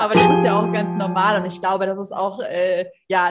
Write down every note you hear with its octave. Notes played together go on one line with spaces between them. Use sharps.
F3 G4 G#4 G#5 D#7 G7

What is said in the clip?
Aber das ist ja auch ganz normal und ich glaube, das ist auch äh, ja